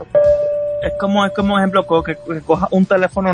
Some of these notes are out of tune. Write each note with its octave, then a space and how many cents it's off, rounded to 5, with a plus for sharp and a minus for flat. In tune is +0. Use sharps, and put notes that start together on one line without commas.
D5 +0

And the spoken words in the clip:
a es como es como ejemplo que, que coja un teléfono